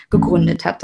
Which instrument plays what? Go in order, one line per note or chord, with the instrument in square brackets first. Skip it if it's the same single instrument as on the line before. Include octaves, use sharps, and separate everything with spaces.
[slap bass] G2 E3 A3 C#4